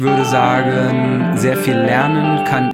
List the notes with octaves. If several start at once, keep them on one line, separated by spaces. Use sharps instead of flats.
G2 G4
D3 A4
G4
G2 D4
D3 C4
D3 G3
D3 A3
G2 G3
D3 F3
D3 G3
D3 G3
D3 C4
G2 A3
G2 A4
G2
G4
D3
D3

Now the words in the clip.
würde sagen, sehr viel lernen kann